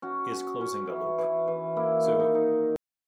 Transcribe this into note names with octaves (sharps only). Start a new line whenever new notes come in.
C#4 F#4
C#4
C#4
E3
E3
E3
A#3 E4
D#3
D#4
D#4